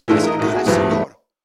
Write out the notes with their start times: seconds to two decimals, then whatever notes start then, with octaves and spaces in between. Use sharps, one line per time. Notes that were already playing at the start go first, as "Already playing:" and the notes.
0.08 E3 G#3 A3 D4 F4
0.23 A#4 D#5
0.39 A1 B2 A3
0.53 F#4 G#4
0.66 B1 E2 G2 F3 B4
0.91 A3